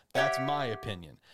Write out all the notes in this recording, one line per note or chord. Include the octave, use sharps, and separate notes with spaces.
G4 C#5 E5 F#5